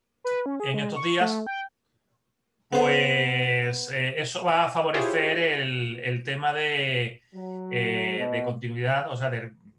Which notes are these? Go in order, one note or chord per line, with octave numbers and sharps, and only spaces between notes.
B4
C#4
G#4
G#3
C#6
A3
G5
B3 C5
E4 F4 G4 G#4 C5 C#5
F#3
B2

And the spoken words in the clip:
en estos días, pues eh, eso va a favorecer el, tema de, continuidad, o sea, de